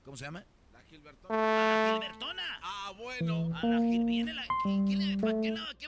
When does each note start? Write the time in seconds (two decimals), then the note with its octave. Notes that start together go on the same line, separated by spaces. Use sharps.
1.31 A3
3.21 E3
3.63 A#3
4.50 C6
4.65 G3
5.23 A3